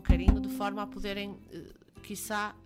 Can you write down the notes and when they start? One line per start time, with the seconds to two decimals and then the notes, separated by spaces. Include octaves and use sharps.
0.09 C4
0.28 C4